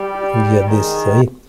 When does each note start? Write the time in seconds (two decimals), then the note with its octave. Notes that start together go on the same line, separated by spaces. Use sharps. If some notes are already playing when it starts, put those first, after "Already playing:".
Already playing: G3
0.21 D5
0.67 D#3 G#4